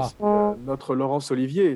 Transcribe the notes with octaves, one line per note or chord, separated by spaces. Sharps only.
G#3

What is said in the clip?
Ah. C'est euh, notre Laurence Olivier.